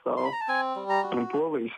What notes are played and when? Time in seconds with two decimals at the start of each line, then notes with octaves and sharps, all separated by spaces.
0.17 C6
0.25 B5
0.33 A#5
0.41 A5
0.48 C4 G#5
0.76 G3
0.90 A#5
1.03 F#4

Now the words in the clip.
stāv Polijas